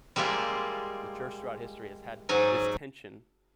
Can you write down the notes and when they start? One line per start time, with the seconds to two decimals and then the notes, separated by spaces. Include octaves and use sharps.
0.16 G3 G#3 A#3 E4 F4
2.29 G#2 F#3 D#4 G#5